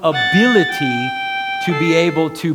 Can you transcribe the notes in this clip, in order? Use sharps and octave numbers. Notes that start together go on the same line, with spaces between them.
F#5 A6
G5
A4 C7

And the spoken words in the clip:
ability to be able to